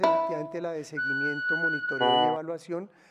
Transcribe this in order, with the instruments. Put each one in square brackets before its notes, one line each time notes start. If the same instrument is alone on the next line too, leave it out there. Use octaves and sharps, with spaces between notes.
[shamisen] E4
[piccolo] F#6
[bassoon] B2 [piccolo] F#7